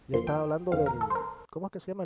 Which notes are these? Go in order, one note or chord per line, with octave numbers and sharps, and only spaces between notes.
F2 D3 F3 A#3 C6
G5
E2 D3 F3 A3 C4 F5
A#4
A4
C5
A#4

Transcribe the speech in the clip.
Yo estaba hablando del, ¿cómo es que se llama?